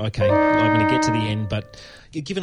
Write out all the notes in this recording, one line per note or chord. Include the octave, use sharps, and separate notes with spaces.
C5
D#4 D5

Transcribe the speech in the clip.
okay, I'm going to get to the end, but given